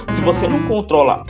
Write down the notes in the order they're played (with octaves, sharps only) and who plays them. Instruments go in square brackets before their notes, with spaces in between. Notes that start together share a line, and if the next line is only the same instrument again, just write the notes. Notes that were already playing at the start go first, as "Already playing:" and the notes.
[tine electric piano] C2 A#2 G3 B3 E4 [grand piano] G#3
[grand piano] F#3
F3
E3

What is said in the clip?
Se você não controla